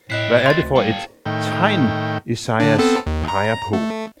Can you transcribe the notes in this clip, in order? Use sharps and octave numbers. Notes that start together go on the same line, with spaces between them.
A2 C4 E4 D#5 F#6 B6
C6 A6
D2
G3 A4 F5 G5 G#5
A2 D#3 G5
D3 D4
B3 C4 A4
D#2
A#5
A3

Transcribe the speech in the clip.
Hvad er det for et tegn, Esajas peger på?